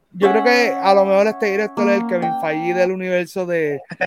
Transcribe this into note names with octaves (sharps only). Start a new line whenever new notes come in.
C#4 C#5 E5 F#5
A#3
G5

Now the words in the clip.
Yo creo que a lo mejor este director es el Kevin Feige del universo de,